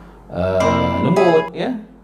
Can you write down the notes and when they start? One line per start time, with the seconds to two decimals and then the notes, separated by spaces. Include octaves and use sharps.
0.60 C3 A#3 D4 E4 A#4 B5 C7
1.16 G#4 C#5 E5